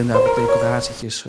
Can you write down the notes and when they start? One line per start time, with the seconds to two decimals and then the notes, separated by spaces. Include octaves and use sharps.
0.14 C5
0.26 A#4
0.37 A#4
0.48 C#5